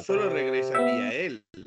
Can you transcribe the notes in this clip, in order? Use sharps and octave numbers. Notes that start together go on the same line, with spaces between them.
C3
B3 E5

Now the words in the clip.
No solo regresaría él,